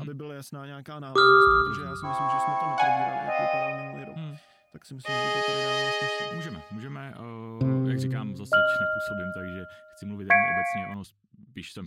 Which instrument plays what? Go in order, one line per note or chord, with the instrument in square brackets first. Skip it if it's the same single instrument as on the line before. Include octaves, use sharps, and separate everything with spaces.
[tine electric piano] G4 [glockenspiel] D6 D#6 F6
[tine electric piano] A1
[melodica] C4 E4 [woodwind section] C#6
[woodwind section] D5 F5 [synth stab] F#5 G#5
[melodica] C4 [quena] D#5
[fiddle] G#4 D#5
[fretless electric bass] C3
[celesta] D#5 F6 F#7
F5 C#6 G#6 B6 C#7 D7